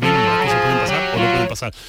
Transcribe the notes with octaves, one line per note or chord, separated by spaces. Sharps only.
F3 A4
F#3
F3
F#3
F3 G#4
F#3 G4
F#3 F4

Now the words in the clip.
vivimos. Las cosas pueden pasar o no pueden pasar.